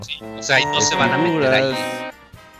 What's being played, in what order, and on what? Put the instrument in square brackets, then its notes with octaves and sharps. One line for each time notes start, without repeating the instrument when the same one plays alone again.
[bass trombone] A2 [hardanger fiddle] E5
[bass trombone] D3 [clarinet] A#5
[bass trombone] F#3 [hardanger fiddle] D4 C5
[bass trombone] D2
[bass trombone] B2 [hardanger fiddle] C4 D#4